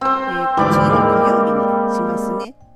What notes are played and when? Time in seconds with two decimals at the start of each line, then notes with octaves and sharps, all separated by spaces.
0.01 C4 C5
0.57 D2 G#2 E3 G3 D5 D6
0.89 G#3 A#3